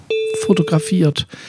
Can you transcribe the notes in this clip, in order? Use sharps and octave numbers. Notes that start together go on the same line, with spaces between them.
A4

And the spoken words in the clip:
fotografiert,